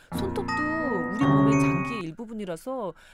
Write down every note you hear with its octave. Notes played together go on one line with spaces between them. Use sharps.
F2 A#2
A5 D#6 A#6
B3
D2 C3 C#4 C#6 A#6
C#7 D#7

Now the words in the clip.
손톱도 우리 몸의 장기의 일부분이라서